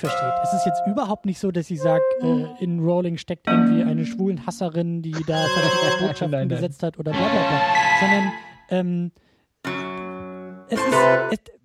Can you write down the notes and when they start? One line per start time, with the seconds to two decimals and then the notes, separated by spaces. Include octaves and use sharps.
0.05 F3 E5 F5
1.78 C5
2.18 B3
3.47 F#3 A3 A#3 C#4 D5
5.32 F#3 C5 F#6 G#6
7.14 A3 C#4 F4 A5
7.75 G#5 B5 B6
9.64 F#2 F#3
10.75 A2 C5 A5
10.92 C3 F4 A4 B4